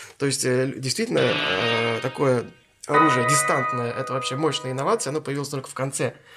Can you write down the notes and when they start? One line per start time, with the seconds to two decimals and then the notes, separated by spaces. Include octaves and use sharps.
1.18 E3
1.31 D3
1.60 D#4
2.94 B4 D#5 F#5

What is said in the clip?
То есть, э, действительно, э, такое оружие дистантное, это вообще мощная инновация, оно появилось только в конце